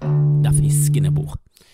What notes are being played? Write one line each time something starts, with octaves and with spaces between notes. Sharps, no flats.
D2